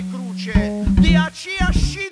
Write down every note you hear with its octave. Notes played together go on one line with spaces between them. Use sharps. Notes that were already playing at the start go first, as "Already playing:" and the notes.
Already playing: F#3
G#3
G3
F#3
F3
F3
E3
D#3
D3